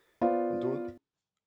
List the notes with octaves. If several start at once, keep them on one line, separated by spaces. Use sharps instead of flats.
B3 F4 C5 D5 F5